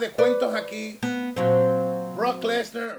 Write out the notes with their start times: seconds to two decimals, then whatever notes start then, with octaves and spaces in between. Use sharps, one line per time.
0.18 B4 D5
1.03 B3
1.36 A#2 F#3 C4